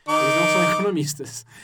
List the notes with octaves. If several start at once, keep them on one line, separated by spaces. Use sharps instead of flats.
D#3 D#4 D6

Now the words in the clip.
eles não são economistas.